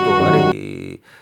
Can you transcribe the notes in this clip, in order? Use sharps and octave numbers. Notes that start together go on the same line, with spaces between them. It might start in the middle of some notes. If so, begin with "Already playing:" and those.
Already playing: F#2 D#3 G3 F#4
F#2 D#3 G3